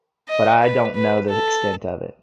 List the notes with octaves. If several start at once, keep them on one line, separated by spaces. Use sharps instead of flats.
D#5
B4
B4
A4